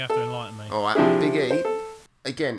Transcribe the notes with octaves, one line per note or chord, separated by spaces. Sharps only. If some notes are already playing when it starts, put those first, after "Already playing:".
A4
C3 F3 D4 E4 G#4
C5
A4